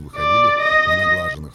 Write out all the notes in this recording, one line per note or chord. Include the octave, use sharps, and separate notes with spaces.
D5
D#5